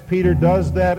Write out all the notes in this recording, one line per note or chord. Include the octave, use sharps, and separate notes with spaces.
E2
E2